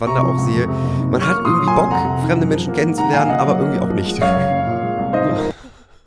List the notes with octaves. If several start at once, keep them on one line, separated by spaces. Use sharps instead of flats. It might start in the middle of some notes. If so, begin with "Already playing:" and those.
C3 A#5 C#6
F3
C#2
F2
C3
F#1
G#2
F#3
C#6 F6
A#3
A#2 C6 D#6
F#3
G#5 C6
C2
F2 F#5 A#5
C3
D#3
F#2
F3
A#3
G#2
D#3 F#5 A#5
A#1 F5 G#5
C#3 D#5 F#5
F#3
A#3
F#2
F3
G#3
F#2 C#5 F5
C#3
F#1
A#2
G#3
C2
G#2 C5 D#5
F3
A#4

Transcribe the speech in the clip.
Wanda auch sehe. Man hat irgendwie Bock, fremde Menschen kennenzulernen, aber irgendwie auch nicht. Ja.